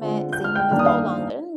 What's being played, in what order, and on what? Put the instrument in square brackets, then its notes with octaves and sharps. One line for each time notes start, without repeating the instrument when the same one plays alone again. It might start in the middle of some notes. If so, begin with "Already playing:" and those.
Already playing: [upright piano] D3 G#3 C4 F4
G6
F6
G5 G6
G2 D#3 A#3 D4 F6
D#6
F5 F6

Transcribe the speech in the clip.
ve zihnimizde olanların